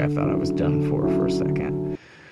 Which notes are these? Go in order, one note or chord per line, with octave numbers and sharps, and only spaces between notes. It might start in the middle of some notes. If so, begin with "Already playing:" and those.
Already playing: D3
F#3 C#4 E4
D3
F#3 C#4 E4
D3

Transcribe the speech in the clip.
I thought I was done for for a second.